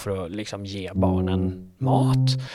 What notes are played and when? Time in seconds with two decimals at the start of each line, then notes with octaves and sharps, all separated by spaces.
0.95 F#2
1.81 C3